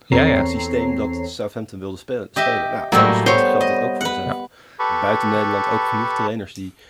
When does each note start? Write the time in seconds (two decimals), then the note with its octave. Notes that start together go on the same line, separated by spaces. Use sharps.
0.12 E2 C4 A4 C#5 A#5 C7
2.36 G4 D#5 E5
2.92 A2 F#3 G3 A#3
3.26 B3 C5 C#5
3.61 D#5
4.01 B4 F#5
4.79 G4 A4 B4 A5 B5 C#6